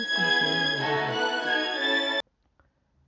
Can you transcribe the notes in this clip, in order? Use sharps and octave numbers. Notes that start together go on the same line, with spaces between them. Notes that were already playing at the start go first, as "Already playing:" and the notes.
Already playing: G#6
B3 E4 G#4
C#4 G#4
A3 D#4 F#4 A4
B3 E4 A4 F#6
D#4 F#4 A4 G#6
C#4 E4 A4 A6